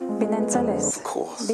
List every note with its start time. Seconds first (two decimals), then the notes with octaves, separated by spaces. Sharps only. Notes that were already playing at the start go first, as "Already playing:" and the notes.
Already playing: C4 F4
0.09 G#3
0.24 G#3
0.38 B3
0.54 F2
0.70 D3